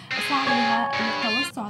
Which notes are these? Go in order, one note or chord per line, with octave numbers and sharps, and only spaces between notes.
C4 G#4
C#5 G#5
G2
F4